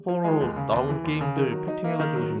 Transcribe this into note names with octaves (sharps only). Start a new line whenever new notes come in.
F3
G#3
D#2
C#3
D#2
E3
D#2
C#3
D#3
F#3
D#4
A#3
D#3
F#3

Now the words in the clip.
4로 나온 게임들 porting해가지고 지금